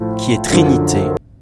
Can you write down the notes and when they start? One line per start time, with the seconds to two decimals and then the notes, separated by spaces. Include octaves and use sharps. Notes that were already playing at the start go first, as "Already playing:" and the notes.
Already playing: A2 F3
0.50 F#2 D3 F3